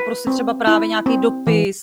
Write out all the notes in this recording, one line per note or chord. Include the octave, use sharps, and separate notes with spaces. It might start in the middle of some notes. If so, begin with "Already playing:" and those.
Already playing: B4
C4
E4
C4
E3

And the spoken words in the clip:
prostě třeba právě nějaký dopis,